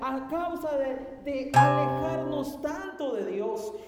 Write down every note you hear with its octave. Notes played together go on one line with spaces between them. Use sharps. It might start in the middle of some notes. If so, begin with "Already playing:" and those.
C3 G#5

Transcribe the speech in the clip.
a causa de, alejarnos tanto de Dios.